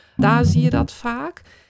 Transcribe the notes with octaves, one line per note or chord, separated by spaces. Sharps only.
D#3 F#3 A#3 C4
F#2 D3 D#3 F#3
D#3 E3
D1 E2 C#4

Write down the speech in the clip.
Daar zie je dat vaak.